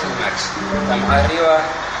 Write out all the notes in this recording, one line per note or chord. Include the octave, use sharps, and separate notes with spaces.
F#3
G3 D#4
G3 C4 A4 D5
E2